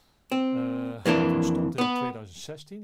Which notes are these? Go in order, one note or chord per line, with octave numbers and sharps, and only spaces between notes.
C4
F2 E3 A#3 D4
B3 B4